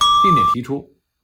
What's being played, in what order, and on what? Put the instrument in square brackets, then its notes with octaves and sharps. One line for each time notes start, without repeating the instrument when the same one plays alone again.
[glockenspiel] D6